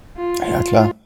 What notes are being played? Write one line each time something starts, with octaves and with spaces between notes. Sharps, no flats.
F4
F4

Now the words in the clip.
Ja, klar.